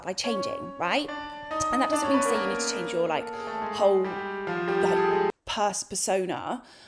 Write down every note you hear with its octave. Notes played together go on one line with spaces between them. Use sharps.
C#4 C#5
D4 D5
D#4 D#5
D4 D5
C#4 C#5
B3 B4
A#3 A#4
A#3 A#4
A4
G#4
A3 A4
G#3 G#4
G3 G4
F3 F4
G3 G4
A4
G#4
G4
G#3 G#4